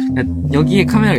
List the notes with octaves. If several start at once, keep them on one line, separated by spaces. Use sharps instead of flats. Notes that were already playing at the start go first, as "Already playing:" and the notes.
Already playing: C4
E1
E2
D3
C4
D3 B3
E2
D3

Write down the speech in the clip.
그러니까 여기에 카메라가